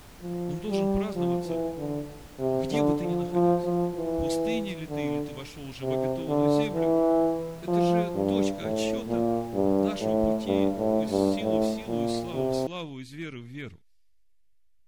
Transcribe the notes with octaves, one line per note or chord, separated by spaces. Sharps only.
F3
G3
F3
E3
D3
C3
D3
F3
F3
F3
E3
D3
C3
D3
E3
F3
G2
A2
A#2
G2
A2
G2
A2
G2
A2
A#2
C3